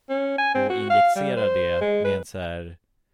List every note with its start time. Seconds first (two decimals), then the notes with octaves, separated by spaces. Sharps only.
0.10 C#4
0.38 G#5
0.55 C4
0.70 F#4
0.90 F5
1.16 G3
1.37 C5
1.81 G#3
2.05 B4